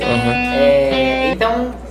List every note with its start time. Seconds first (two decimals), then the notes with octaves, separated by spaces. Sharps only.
0.02 B3
0.92 C4